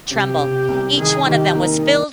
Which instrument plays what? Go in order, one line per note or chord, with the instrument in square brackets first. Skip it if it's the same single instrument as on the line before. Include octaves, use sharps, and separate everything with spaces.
[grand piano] C3 [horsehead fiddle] G4
[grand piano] C3
C2
[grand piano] D#3 [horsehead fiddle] G#4
[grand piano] D#3 [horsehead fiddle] G4
[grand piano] A#3 [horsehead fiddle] D#4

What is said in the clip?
tremble. Each one of them was filled